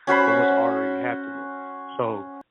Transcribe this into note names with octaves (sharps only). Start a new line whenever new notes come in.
C#4 F#4 C5 B5